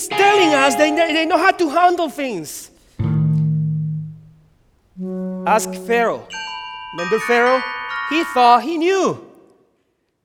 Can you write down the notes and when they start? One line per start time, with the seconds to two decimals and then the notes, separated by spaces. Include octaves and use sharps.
0.11 G#4 F5 G#5
3.00 A2 D#3
4.97 F#3
6.30 A5 G6 D7 F7 F#7
6.47 B5
6.98 D6 D#6 G6 A#6 D7 D#7
7.19 C#6 F#6 A6 C#7 D7
7.46 A5 B5 F#6 G6 B6 G7
7.89 B5 C#6 F6 A#6